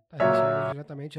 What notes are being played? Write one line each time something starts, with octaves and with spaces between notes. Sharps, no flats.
A#2 F#3 C#5 E5